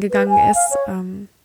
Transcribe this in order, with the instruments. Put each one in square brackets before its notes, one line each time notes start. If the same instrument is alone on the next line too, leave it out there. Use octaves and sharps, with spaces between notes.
[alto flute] B4
G#5
F5
C#5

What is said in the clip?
gegangen ist. Ähm,